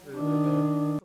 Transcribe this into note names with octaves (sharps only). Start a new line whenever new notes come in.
D#3 D4